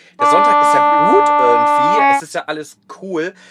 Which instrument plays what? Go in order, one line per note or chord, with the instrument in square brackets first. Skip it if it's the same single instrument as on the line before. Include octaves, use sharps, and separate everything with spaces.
[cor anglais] D4
C#4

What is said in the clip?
der Sonntag ist ja gut irgendwie. Es ist ja alles cool.